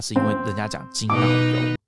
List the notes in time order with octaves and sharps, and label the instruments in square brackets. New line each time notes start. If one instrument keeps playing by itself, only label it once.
[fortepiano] C4
[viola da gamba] B2 D#4 B4 [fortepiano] D6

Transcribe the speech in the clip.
是因为人家讲鲸脑油。